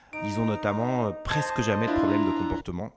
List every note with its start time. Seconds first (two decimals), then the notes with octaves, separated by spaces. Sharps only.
0.13 D#4 D7
1.29 C5 D#5 A5 G#6
1.87 D4 E4 F4
2.07 A#5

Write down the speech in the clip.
Ils ont notamment presque jamais de problème de comportement.